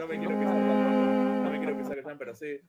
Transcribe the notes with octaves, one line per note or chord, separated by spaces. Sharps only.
G#3 C4